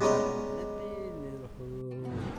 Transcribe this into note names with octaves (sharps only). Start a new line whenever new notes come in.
G3 G#3 B3 C#4 D#4